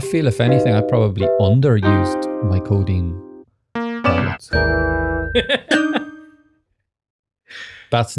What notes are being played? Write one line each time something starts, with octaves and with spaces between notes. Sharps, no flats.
G4
D#4 F#4 G4 B4 D#5 F5
G4 B4 E5
C4 D#4 F4 G4
A#3
B3 C#4 D5 D6 E7
C2
G#1 D#2 E3 G#4 A#4 D5 G6
D4 D#4 G6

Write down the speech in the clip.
feel if anything, I probably underused my codeine tablets. That's